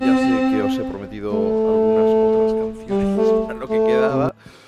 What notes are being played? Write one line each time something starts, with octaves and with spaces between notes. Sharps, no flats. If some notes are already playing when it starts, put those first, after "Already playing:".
Already playing: C4
A3
G3
A3
A3
C3